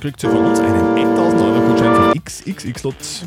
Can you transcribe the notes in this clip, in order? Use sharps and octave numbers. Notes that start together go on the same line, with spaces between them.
A2 G3 A#3
D5